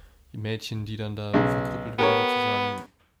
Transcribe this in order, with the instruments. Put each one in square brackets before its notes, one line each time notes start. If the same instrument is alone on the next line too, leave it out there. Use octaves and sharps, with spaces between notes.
[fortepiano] B1 C#3
[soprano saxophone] B3 [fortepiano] G4 A#4 C#5